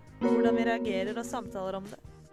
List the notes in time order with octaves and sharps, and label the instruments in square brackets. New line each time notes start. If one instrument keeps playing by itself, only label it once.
[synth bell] A#3 B3 F#4 A#4 C#5